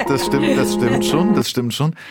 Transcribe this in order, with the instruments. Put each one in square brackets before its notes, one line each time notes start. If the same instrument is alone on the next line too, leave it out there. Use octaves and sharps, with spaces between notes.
[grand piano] F3 A#5
G#3
F3
G#3
F3
G#3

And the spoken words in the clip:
Äh, das stimmt, das stimmt schon, das stimmt schon.